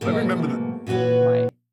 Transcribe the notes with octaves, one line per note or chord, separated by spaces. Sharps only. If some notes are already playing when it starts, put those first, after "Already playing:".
G#2 B2 E3 F#3 A3 A#3
A#2 E3 F#4 B4 C#5